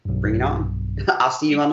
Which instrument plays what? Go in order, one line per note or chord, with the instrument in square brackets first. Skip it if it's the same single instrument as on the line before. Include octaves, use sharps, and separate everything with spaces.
[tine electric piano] B1 G2